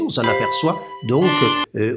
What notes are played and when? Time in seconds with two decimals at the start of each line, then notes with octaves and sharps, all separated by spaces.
0.24 G4 C5 F5 B5
1.22 D4 C6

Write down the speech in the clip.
On s'en aperçoit donc